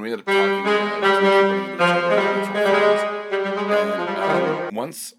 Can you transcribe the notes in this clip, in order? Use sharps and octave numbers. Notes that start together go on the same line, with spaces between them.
G3
G#3
G3
G3
F3
G#3
G3
G#3
G3
G#3
G3
G3
G#3
G#3
F3
G3
G3
D#3
F3
D#3